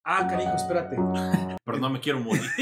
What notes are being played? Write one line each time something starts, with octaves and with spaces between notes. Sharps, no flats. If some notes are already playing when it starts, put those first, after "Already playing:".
F#2 F#3 F#5
D#5
F#5
F#2 F#3